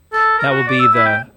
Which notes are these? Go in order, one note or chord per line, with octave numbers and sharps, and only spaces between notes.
A4
A#4
F#4
D5
E6
E4
G5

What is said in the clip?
That will be the